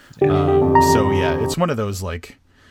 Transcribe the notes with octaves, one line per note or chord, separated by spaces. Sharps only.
D3 G4
G4
F2
A#5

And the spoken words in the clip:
Yeah. Um so yeah, it's one of those like